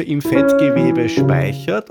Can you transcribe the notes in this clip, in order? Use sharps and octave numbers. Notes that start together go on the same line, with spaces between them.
E4
C#4
E3
C#3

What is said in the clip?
im Fettgewebe speichert